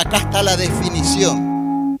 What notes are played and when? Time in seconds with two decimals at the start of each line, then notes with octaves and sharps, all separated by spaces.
0.05 G1 G#2
0.69 D#2 A2 C#3 F3
0.80 D#2
1.00 E3 C#4